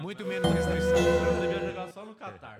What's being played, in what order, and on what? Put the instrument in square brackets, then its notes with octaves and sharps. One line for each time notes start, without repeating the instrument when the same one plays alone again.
[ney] B4
[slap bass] D#2 F#3 [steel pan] E3 [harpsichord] C6
[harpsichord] F2 F4 E5